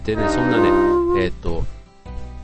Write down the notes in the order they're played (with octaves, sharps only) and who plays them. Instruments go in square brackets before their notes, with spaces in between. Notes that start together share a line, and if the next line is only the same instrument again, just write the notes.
[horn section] G2 D#4
[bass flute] F4